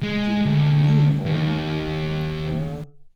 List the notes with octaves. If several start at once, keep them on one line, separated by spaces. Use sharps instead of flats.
G#3
D2
D#2